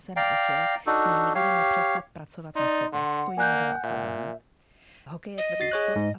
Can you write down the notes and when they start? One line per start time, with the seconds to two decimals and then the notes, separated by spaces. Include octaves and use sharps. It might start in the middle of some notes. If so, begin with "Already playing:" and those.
0.16 D5 F5 G5 A#5
0.87 D4 D#4 F#4 A4
1.35 G4 C#5 F5
2.56 D#4 D5 C6
2.93 D3 F#5 C6
3.38 A#3 D5 G#5 F#6 G6
3.83 A#2 E5
5.38 D#5
5.60 F#4 A6 C7
5.72 G#4 C#5 F#6
5.96 G#2